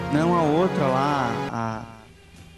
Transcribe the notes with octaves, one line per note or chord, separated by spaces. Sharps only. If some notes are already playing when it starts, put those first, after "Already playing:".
Already playing: F2 C#3 F3 A#3 A#4
C#3 F#3 C#4 G#4 B4